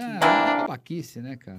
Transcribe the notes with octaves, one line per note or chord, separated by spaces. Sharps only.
C3 E3 A#3 D4